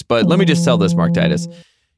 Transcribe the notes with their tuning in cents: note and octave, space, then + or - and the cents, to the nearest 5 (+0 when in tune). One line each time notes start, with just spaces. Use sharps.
F3 -45